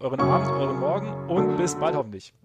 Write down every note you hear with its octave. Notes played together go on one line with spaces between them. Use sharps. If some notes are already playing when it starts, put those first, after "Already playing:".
F#2 C#3 F#3 C#4 C#6
D3 F#3 A3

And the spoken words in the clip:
euren Abend, euren Morgen und bis bald hoffentlich.